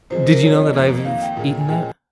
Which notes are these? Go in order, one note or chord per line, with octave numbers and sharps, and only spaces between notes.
C3 F3 G#3 C5
A#4
C3 F3 G#3 C#5
D#5
F2 D#3 A#3
F2 D#3 A#3 F5
G5
A#2 G#3 C#4
G#5
A#2 G#3 C#4 G5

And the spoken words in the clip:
Did you know that I've eaten that?